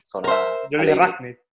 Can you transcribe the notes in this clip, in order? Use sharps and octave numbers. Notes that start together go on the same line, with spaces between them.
A#4 C5 E5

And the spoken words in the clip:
sonaba yo.